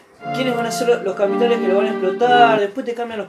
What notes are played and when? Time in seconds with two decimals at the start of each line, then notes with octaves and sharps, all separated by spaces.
0.21 D3 F3 A#3 F5
1.23 G3 A#3 D4 G4
2.25 D#3 G#3 C4 G#4